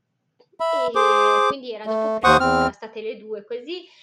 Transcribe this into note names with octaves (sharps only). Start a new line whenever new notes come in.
E5 B5
G#4 C5 D6
A3
D#2 C5 F#5 C#6 D#6
E2 C4 F6